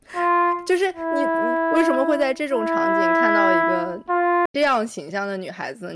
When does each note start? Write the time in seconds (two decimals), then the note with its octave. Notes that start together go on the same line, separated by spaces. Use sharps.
0.16 F4
0.95 E4
2.53 E4
4.10 F4